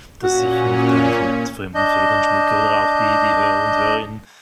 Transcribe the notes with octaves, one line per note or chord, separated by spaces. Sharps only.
A#2 C#4 F#4
D4 D#5 G6